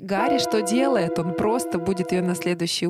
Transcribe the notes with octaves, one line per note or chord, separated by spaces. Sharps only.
E4 F4 B4 F5